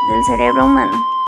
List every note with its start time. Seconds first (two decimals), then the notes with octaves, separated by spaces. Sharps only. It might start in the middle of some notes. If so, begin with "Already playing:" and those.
Already playing: B5
0.46 C6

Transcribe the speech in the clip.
del cerebro humano